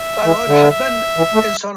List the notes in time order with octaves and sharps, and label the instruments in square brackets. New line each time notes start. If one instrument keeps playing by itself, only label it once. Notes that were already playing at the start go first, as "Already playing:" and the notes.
Already playing: [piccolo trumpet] E5
[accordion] E3
D3
[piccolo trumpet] E5
[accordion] E3
A3